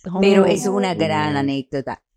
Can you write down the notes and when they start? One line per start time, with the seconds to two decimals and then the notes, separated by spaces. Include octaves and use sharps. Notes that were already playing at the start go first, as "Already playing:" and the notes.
0.16 G3
0.59 B3
0.94 G#2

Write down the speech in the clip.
pero eso es una gran anécdota.